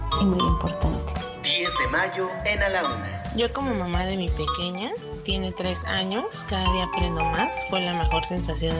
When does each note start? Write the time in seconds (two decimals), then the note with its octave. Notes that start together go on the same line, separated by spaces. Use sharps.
0.12 A#4 C#6 D#6
0.39 A#4 C6 D6
0.67 D5
0.93 A#4
1.22 B4
1.49 D5
1.65 D#6
1.76 C5 C6 D6
2.02 F5
2.30 E5
2.57 E5
2.84 F5 C#6 D#6
3.12 F5
3.39 C5
3.67 C5
3.94 F#5
4.21 A#4
4.47 B4 C#6 D#6
4.75 G5
5.02 A4
5.29 A4
5.57 G5
5.85 E5
6.11 G5
6.39 G5
6.65 G4 A#5 C6
6.93 G4 G5 A5
7.20 C5 G#5
7.39 G5 A5
7.48 C5
7.57 G5
7.75 A#4 G5
7.93 G#5
8.03 A#4
8.11 G5 A5